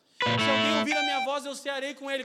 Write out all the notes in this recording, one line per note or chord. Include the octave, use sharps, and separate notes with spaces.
A#2 B4
A3 E4
G5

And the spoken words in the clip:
Se alguém ouvir a minha voz, eu cearei com ele.